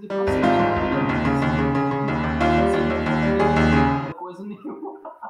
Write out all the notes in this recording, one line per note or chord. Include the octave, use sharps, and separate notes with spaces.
G3
G#1
G#2 F4
G#2
G#1
C#3
D#2
C#3
D#2
C#3
C#3
C#3
D#2
D#2
D#2 F4
G3
D#2
D#2
D#2
G3
D#2 G#4
D#2
C#3